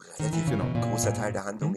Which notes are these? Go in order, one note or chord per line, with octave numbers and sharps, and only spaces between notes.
D#3
E3
C#3
B2
A#2
G#2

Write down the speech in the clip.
relativ genau. großer Teil der Handlung mhm.